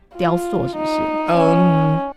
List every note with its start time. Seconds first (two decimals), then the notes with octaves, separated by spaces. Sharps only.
0.16 F4
0.76 D#4
1.37 C#4